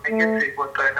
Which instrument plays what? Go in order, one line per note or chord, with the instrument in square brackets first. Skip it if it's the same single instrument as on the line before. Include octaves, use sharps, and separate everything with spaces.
[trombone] A3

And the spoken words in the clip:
ne iedzīvotāji,